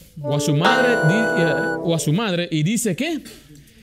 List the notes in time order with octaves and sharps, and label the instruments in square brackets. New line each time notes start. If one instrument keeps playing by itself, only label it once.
[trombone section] D4 [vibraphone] G#4 A4 D5
[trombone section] C2 E3 [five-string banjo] A#3 C4 [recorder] F#6